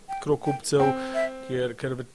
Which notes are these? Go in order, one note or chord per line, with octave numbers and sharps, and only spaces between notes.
G5
G5
C4 G5
E5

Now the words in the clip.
krok kupcev, ker, ker